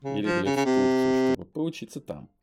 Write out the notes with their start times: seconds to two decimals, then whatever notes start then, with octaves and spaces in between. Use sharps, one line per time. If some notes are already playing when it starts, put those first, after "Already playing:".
0.04 C#3
0.25 F3
0.46 C#3
0.56 C#3
0.65 C3